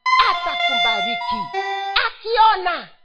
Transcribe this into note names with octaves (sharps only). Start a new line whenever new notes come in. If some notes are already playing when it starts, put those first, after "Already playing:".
C6
F5
F5
B5
G4